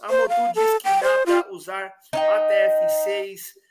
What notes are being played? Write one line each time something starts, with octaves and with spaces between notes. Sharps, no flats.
C5
F5
A4
G5
C5
F4
D#4 D#5 G5